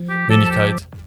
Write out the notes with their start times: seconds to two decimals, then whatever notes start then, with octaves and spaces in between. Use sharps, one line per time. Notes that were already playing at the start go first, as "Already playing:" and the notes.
Already playing: F3
0.09 G4
0.29 F3 A4
0.45 A4
0.50 G4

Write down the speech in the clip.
Wenigkeit,